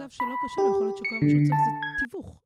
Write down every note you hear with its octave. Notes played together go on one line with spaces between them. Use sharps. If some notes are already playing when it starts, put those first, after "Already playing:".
B5
G4
C#7
D3
A5
G#6